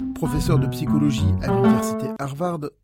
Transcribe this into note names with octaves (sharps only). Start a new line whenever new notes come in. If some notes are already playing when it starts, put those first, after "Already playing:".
Already playing: C4
B3
E3
C3
B2
A2
F#2
F#3
G3
A3